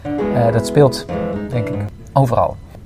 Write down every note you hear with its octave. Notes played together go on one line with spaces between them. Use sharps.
D3
G#3 B3 E4 F#4 G#4
F2 E3 G#3
G#3 D#4
E3 D4
G#2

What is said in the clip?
Uh, dat speelt, denk ik, overal.